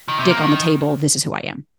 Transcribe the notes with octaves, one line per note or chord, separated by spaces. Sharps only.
D#3
C3
A#3
D#3